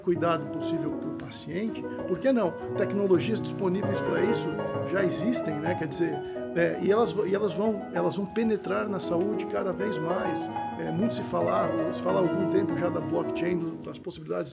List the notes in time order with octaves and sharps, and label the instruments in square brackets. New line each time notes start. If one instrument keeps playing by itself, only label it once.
[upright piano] C#3 D#4
B4
G#3
E4
F#3 E4
D#4
B3
C#4
E3
A#3
F#3
D#4
B3
B4
E3 C#5
G#3
A#3 B4
F#4
B2
C#5
A#3
B2
D#3
A#3
C#3 C#5
B4
G#3 A#4
G#4
D#3 A#4
G#3
C#5
C#3 C#5
E3 D#5
E3 D#5
E5
G#3
F#5
C#3 G#5
F#3
F#3 F#5
B3 D#5
E3 D#5
F#5
G#3
G#4
D#3 A#4
A#4
G#3
C#5
G#3 D#5
E5
B3
F#5
E3 G#5
A#3
F#3 F#5
B3 F#5
A#3 G#4
E4
A#2
F#4
G#3 G#4
B3 A#4
F#3 B4
B4
A#3
C#5
E3 G#5
F#5
A#3
G#5
A#3
F#5
B2
D#5
A#3
A#2 D#5
E5
D#5
E3 C#5
D#5
B3
D#3 A#4
E4
G#3
E4
E3 D#4
C#4
A#3
D#4
A#3 D#4
F#4
A#2 E4
D#4
G#3
B3